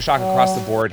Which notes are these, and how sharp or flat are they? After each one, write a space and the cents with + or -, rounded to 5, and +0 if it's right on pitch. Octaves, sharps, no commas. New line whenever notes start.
F#3 +30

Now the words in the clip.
shock across the board